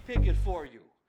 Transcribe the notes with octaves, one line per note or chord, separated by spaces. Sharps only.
G1